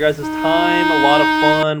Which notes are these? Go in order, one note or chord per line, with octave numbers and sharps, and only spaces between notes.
D#4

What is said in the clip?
guys' time. A lot of fun.